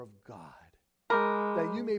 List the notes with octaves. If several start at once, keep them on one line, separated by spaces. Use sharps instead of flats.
G#3 A#4 B5 D6 G6